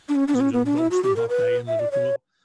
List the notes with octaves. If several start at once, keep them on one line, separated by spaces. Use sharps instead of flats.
D4
C#4
D4
B3
C#4
B3
D4
E4
F#4
G4
A#4
B4
E5
D5
C#5